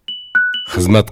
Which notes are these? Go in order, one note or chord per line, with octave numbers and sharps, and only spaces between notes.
F#7
F#6
F#7
F4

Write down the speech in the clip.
xizmat